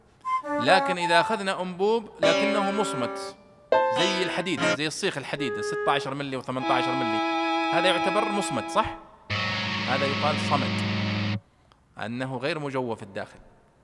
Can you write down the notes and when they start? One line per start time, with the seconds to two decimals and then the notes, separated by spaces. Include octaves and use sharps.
0.24 C6
0.44 D4
0.66 C#4
1.00 A5
2.23 G3 C#4 D5
3.72 C5 A5
3.96 B3 E4
4.57 C#3 F3 D#4
5.37 G#4
6.60 E4 G#5
9.30 G#2 F#3